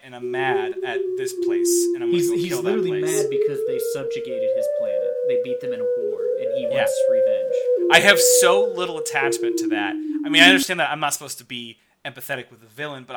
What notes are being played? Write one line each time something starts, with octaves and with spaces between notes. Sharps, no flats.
F#4
F#4
G4
F#4
F#4
G4
F#4
G4
F#4
F4
F4
F4
F#4
G#4
A4
G#4
A4
B4
A#4
C5
C#5
D5
C5
B4
B4
B4
B4
B4
G#4
A4
A#4
B4
C5
C#5
D5
C5
C#5
C5
D5
C#5
C5
B4
B4
F4
B4
C5
B4
A#4
F4
F4
E4
D#4
D4
D4
C#4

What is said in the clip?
and I'm mad at this place, and I'm He's go he's kill literally that place. mad because they subjugated his planet. They beat them in a war, and he wants revenge. I have so little attachment to that. I mean, I understand that I'm not supposed to be empathetic with the villain, but